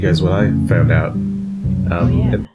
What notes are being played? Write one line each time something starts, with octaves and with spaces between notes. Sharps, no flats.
F#1 C2 D#3 E3
F2 C#3 A3
F2 A#2 D3 E3
G3
C2 F#2
B1 B2 G#3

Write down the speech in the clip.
guys what I found out. Um, oh, yeah. It